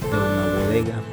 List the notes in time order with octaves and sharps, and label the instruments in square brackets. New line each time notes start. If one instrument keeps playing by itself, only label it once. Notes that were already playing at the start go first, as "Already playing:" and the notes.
[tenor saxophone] D4